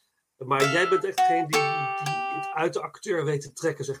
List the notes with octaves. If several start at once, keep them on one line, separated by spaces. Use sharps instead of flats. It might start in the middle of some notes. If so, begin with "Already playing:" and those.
A4 E5 F5
F#4
G4 A4 C#6
G4